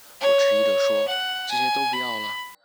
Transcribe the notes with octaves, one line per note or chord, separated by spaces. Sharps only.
C#5
F#5
G#5
B5